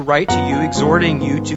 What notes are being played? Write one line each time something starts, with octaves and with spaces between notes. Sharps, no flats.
F#2 F3 B3 F#5 A#5
F5 G#5
F2 C#3 G#3
G#2 D#3 G#3 B3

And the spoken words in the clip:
write to you, exhorting you to